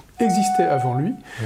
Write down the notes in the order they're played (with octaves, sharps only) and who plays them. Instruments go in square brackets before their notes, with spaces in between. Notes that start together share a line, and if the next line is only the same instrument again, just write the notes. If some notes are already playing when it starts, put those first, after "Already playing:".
[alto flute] F#5